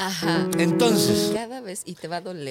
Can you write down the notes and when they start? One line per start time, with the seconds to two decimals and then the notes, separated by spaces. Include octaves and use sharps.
0.22 E3
0.35 F#3
0.52 E3
0.71 F#3
0.90 G#3
1.08 G#3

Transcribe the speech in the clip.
Ajá. Y Entonces. cada vez, y te va a doler.